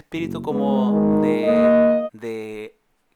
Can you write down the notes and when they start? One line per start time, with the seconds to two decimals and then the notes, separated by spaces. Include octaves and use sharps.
0.15 F#1
0.51 G#3 B3
0.91 D#3
1.45 A#3 D#5